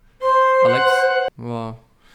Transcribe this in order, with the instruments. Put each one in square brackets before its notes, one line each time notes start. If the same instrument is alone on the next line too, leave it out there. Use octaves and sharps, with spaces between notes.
[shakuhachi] C5 [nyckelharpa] C6
[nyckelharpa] F#5